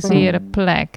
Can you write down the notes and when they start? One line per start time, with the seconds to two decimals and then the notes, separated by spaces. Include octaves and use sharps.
0.04 G3
0.09 F#3
0.14 D3
0.20 G2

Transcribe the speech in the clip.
zere plek.